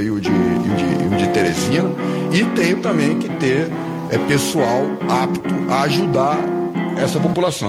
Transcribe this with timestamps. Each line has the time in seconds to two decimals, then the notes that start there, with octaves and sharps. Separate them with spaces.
0.25 F3 A#3 D4 F#4
0.68 F#2 D3 G3 C4 F4
1.11 F#2 D3 G3 C4 F4
1.55 D3 F#3 B3
1.98 D3 F#3 B3
2.42 F#3 A#3 C#4
2.84 F#3 A#3 C#4
3.28 E2 C3 E3
3.71 E2 C3 E3
4.14 G#3 C#4 F#4 A#4 C#5
4.58 G#3 C#4 F#4 A#4 C#5
5.01 F#2 C#3 F3 G#3 C#4
5.44 F#2 C#3 F3 G#3 C#4
5.87 E3 G3 C4 F4
6.31 E3 G3 C4 F4
6.75 F3 G#3 C4 E4 G4
7.18 F3 G#3